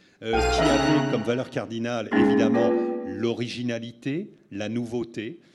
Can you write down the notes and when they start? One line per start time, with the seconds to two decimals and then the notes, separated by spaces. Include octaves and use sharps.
0.33 B1 A4 F5 G5 D#7
0.58 C#3 E5 A#5 F#6
0.70 B3
2.11 G#3 A#3 B3 C#4 D#4 G#4
2.54 B3 F4 B4 D5 G5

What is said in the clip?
euh, qui avait comme valeur cardinale évidemment l'originalité, la nouveauté.